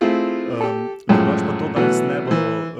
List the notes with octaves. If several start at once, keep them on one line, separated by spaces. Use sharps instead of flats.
A3 C4 E4 F4 G#4
G4 A4
F#2 A2 F3 G#3 G5
B2 E3 F#3 A3 B3
E3 C5